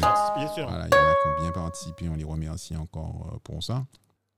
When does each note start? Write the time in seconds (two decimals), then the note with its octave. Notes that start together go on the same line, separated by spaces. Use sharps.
0.03 G#3
0.92 C#5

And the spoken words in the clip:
participer, bien sûr. voilà, il y en a qui ont bien participé. On les remercie encore euh, pour ça.